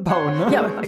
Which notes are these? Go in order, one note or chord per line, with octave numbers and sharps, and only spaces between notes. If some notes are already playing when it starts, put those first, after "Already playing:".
C4 F#4 C#5 F#5 C6
G2 G#3 A3 C4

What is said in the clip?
bauen, ne? Ja,